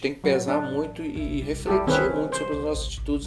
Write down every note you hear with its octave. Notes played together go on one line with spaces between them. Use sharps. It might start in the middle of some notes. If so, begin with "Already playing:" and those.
F#3
D4
G3 E4 G4 A4
D#3 C4 C#4 G#4 B4
C5